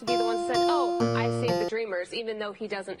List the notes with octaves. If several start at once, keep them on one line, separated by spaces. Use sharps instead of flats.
F4
F4
A#2
F3